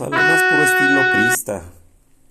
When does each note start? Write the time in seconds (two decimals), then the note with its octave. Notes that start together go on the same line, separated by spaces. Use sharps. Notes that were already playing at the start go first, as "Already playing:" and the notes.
0.12 E4
0.17 F#4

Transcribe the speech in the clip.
a lo más puro estilo prista.